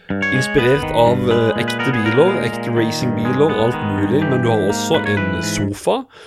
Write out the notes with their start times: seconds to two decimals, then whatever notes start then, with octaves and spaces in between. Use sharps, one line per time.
0.10 G2
0.22 C#5
0.34 G#3
0.58 B3 B4
0.83 D#3
1.06 G2
1.31 G#3 B4
1.56 A#2
1.68 B4
1.79 B3 A#4
1.93 G#4
2.04 A#2 A#4
2.28 G#3
2.52 A#2
2.77 D#3
3.01 G2
3.25 G#3
3.49 B3
3.74 D#3
3.98 G2
4.22 E3 G4
4.45 G#2
4.70 A#3
4.94 G#2 B4
5.06 C#5
5.17 E3 B4
5.43 G#2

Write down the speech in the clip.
inspirert av eh, ekte biler, ekte racingbiler, alt mulig, men du har også en sofa.